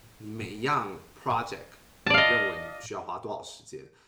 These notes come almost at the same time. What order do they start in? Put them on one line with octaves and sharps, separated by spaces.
A5 D5 F5 D#5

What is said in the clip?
你每一样 project 你认为你需要花多少时间？